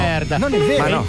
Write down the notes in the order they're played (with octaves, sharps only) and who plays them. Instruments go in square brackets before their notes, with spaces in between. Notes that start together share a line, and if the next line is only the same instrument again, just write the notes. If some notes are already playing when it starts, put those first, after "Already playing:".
[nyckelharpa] G#4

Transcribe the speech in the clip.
merda. Non è vero.